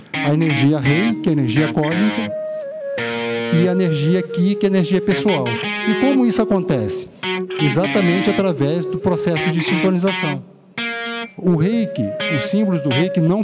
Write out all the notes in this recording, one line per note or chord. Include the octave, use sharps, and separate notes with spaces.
D#3 C#4
C#4
C#3 D#4
D#4
C#4
A#2 D#4
A#2
G#2
D#5
C#5
D#5
C#5
A#2 A#4
A#4
G#4
C#3
F#3
A#3
G#3
F#4
F#3 F#4
F#4
G#3
C#4
D#4
C#3 C#4
A#2 C#4
C#4
D#4
G#4
D#4
F#4
G#4
G#4
D#3 F#4
D#4
F#4
C#3
D#3 D#4
F#3
A#3
F#4
G#4
A#4
C#5
D#5
G#3 C#5
F#3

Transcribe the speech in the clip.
A energia rei, que é a energia cósmica, e a energia ki, que é a energia pessoal. E como isso acontece? Exatamente através do processo de sintonização. O reiki, os símbolos do reiki não